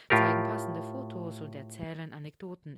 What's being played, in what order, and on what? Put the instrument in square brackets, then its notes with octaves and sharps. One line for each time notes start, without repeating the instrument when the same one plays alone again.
[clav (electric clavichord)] A2 F4 G4 A#4